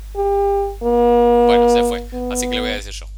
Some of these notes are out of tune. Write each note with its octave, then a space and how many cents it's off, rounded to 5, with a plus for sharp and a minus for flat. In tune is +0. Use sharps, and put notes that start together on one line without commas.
G4 +30
A#3 +45
B3 +5